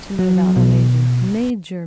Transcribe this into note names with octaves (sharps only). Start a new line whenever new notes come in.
F#3
B2